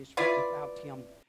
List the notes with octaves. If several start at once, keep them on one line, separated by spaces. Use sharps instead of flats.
E4 F4 B4 D5